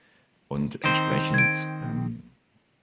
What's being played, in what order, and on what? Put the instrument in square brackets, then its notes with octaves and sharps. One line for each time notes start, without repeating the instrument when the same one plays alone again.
[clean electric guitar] D#3 C4 C5
[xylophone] G#6 D7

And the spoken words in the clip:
und entsprechend ähm,